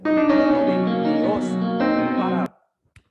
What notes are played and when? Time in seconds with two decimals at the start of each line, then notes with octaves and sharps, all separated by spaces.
0.05 D#4
0.17 D4
0.29 C#4 D#4
0.49 B2
0.67 F#3
0.87 A#3
1.05 D#4
1.24 B2
1.42 F#3
1.62 A#3
1.80 C4 D#4
1.99 B2
2.18 F#3